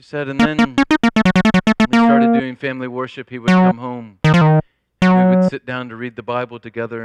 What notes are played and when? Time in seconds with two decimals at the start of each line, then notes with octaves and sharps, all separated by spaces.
0.39 A#3
0.59 A#3
0.78 C#4
0.91 D#4
1.03 A#3
1.16 A3
1.25 F#3
1.36 F#3
1.45 A3
1.54 F#3
1.67 A3
1.80 A3
1.93 A#3
3.48 F#3
4.24 D#3
4.34 F3
4.41 D#3
5.02 F#3